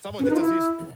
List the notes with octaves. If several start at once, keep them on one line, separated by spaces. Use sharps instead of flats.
C#4
B4
D#4
F4
E4